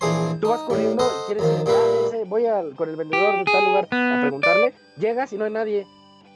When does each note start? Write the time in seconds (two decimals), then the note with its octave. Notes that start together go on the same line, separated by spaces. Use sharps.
0.01 A#1 E3 D4 G#4 C5 C6
0.45 D#4
0.70 A2 G3
0.99 A4 C5 D#5 F#5
1.39 F#2 D#3 F3
1.66 A#2 G3 A#3 B4 E5
3.13 G4
3.47 G#4
3.92 B3
4.43 D5